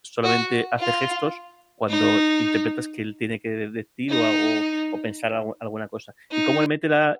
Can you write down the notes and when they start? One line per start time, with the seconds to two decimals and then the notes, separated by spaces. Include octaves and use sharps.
0.24 F#4
0.79 F4
1.90 D#4
4.09 D#4
6.32 D#4